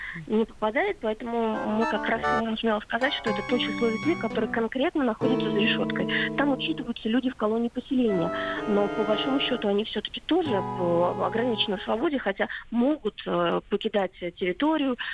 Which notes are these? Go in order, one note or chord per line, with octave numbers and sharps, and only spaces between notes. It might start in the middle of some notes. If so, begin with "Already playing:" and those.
C#4 C5
C3 A#3
D#4 A5 E6
A3 D4
D2
D2 A4 D5 F#5
C#3 G3 F#5 C#6 G6
C3 G3 C5 G#5 C#6
D4
B2 A3 F#5 G5
B1 B3 E4
D#3 A3 E4
G2 B2 E5
D3 E3 D#4 G#4 F5
B2 G3 G#4